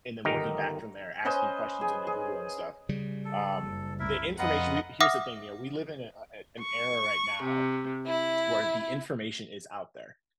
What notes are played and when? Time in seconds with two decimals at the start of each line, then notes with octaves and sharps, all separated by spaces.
0.25 G1 D#3 D#4 G4 A#4
1.25 C#4 B4 C5 D#5
1.81 G#4
2.07 G#4
2.89 C#3 G3
3.25 A4
3.64 F#1
4.00 C2 E4 A#4 E5
4.38 F2 F4 B4 D#5 F#5 A#5
5.00 E5 F#5 D6 D#6 F6 A#6
6.60 C#6
7.43 C3
8.05 E4